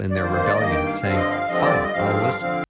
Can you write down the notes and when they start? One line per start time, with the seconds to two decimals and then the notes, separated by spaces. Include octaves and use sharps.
0.10 G2 D#3 A#3 D5
0.22 C5
0.33 C5
0.45 D5
0.56 G2 D#3 A#3 D#5
0.71 G5
0.86 F5
1.01 G2 D3 F3 C4 F5
1.16 D#5
1.29 F5
1.48 G2 D3 F3 C4 D#5
1.64 D5
1.83 D#5
1.94 G2 D3 F3 C4 F5
2.40 D3 F3 C4